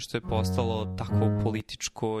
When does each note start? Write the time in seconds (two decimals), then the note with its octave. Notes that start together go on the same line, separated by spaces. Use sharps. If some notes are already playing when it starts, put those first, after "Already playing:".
0.24 F#2
1.08 G#2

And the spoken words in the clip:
što je postalo tako političko